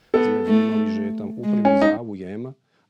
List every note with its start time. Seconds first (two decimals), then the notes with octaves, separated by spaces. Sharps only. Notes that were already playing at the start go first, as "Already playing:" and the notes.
0.14 B3 A4
0.46 A3
1.43 G#3
1.65 C#4
1.81 D#4